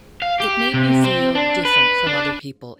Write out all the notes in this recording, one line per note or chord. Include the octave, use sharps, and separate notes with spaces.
F5
G4
C3
C4
D4
B4
D4